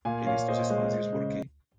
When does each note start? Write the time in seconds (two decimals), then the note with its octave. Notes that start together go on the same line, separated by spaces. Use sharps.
0.05 A#2 F5 G#5
0.26 A#2 C#5 F5
0.48 A#2 C5 D#5
0.70 G#3
0.91 G#3
1.13 C#3